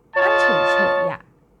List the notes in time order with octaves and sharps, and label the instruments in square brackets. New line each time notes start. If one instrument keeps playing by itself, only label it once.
[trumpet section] F4 D#5 A5 [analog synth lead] C#5